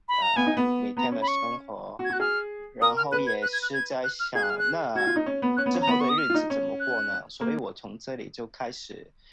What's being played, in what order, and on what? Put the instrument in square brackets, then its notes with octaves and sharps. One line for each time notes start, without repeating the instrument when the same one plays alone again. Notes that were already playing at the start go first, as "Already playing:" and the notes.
[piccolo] B5
A#5
[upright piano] B3 [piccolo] G#5
[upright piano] D#4
B3
[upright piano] B3 [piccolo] A#5
[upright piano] C#4
[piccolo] B5
C#6
[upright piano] F#4
[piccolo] G#6
[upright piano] F#4
[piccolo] F#6
[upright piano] G#4 [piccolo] F6
[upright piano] A#4 [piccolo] D#6
[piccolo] F6
[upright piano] B4 [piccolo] F#6
[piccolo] G#6
F#6
G#6
F#6
G#6
F#6
F6
[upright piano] G#4 [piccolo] G#6
[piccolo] F#6
F6
F#6
[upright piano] F#4 [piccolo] G#6
[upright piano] F4
D#4
C#4
B3
[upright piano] C#4 [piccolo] F#6
[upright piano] B3
C#4
[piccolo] A#5
[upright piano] B3 [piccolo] B5
[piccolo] C#6
D#6
F6
[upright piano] F4
D#4
C#4
[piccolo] F#6
[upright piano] A#3